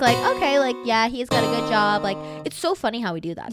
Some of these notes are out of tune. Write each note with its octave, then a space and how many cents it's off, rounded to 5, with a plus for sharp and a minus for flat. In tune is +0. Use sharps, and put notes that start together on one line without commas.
B3 +0 F#4 +0 C5 +5
D#3 -30 C4 +0 C6 +0